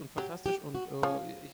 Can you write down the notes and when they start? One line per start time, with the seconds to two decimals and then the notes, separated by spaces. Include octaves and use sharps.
0.18 F#3 G4
0.46 G4
0.75 F#4
1.03 F3 C#4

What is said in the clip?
und fantastisch. Und äh, ich